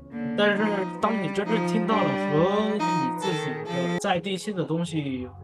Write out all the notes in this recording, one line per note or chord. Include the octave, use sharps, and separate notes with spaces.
D3 A#3
F3 D#4
G3
F3 D#4
G3 D4
F3 D#4
D#3 A4
F3 A4